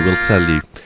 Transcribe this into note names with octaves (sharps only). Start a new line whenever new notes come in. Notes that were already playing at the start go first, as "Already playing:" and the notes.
Already playing: A#3 F4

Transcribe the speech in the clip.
We'll tell you.